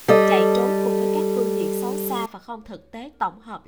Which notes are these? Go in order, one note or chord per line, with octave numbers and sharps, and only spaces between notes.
G3 A4 D#5